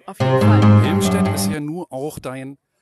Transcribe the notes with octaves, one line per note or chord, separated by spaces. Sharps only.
C3
G#2
G#2
G2
F#2
G2